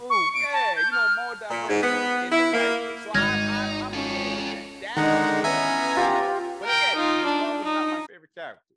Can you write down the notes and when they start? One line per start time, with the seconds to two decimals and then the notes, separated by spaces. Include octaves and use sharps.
0.10 C#6
0.34 D7
0.53 A5
0.76 G6
0.92 F6
1.50 A#2
1.69 G#2
1.83 B3
2.32 E4
2.53 A#3
3.15 G#1 D#4 F6 G#6 A#6
3.94 C#4 F4 A4
4.97 D3 D#3 G#3 D#4 F#5 A#5
5.44 E3 B3 C#4 E5 G#5 A#5
5.97 F4 G4 G5
6.64 A#4 G5
6.95 D#4 F4
7.25 D4
7.64 D#4